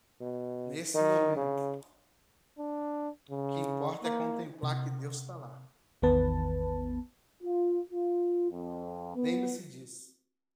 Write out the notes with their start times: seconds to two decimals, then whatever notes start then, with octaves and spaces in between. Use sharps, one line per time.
0.21 B2
0.95 D#3
1.37 C#3
2.58 D4
3.30 C#3
4.03 A#3
4.63 C3
6.02 A1 E2 D#3 B3 B4 A5
7.43 F4
7.90 F4
8.51 F2
9.15 B3